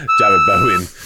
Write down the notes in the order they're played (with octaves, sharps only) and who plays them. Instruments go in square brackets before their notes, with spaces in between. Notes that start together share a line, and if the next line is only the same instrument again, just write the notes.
[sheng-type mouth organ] E6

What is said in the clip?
Jarrod Bowen,